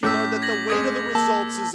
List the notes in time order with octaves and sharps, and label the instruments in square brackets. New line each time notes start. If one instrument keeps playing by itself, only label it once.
[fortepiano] A2 E6 [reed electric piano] A3 C#4 [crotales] D6 G6 B6
[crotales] G#6 A#6 F#7
[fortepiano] F2 G#3 D#6 [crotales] G#6
[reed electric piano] A#3 [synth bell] A5 [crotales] E6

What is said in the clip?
you, Lord, that the weight of the results is